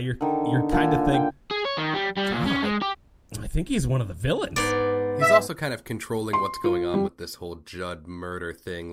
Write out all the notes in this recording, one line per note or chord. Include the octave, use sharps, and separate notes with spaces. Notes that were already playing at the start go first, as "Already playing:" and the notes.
D3 D#3
A#2 D3 G#5
G5
G#4
C#5
D#3
G3
G3
A#2
C#4
G#3
G4
G#2 B3 D5
E5
C6
F4
G3